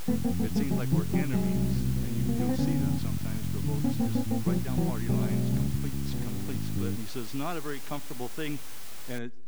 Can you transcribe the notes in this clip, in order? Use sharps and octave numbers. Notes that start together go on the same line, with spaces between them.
F1 A3 B3
A#3 C4
F2
A3 B3
F2
G#3 A#3
C3 F#3 G#3
F1 D#3 F3
C3 F3 G3
C2 F#3 G#3
C2
B2
B2
C2
A#3
C2 B3
C4
D3 B3 C#4
F1
F1
F1
F1
D3
A2 B3 C#4
A#3 C4
A2
B3 C#4
A2
A#3 C4
B1 F3 G3
B1
E3 F#3
B1
B2 F#3 G#3
B2
C#2
C#2
C#2
B2
G2
G#1
G2